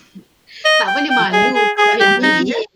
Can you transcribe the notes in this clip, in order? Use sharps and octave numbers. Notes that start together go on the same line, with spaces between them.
D#5
G5
G5
G#4
G#4
G#4
G4
D#4